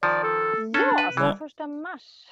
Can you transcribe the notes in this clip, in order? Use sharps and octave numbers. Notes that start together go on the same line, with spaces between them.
D#3 F3 D5
A4
C#4 D4 A4
B4
E3 G3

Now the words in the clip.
Ja, sen Vad- första mars.